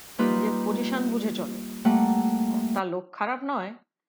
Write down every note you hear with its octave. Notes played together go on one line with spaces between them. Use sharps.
G3 A#3 D#4 F4 G4 B4
G3 A3 A#3 F#5